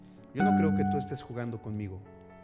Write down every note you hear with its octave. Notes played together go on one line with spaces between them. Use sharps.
G2 F#5